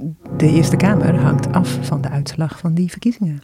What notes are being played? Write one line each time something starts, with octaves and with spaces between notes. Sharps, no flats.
A1 A2 C#3 F3 F#3 B3